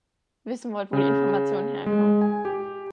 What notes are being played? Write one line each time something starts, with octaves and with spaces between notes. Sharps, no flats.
C#3
G#3
G#5
G4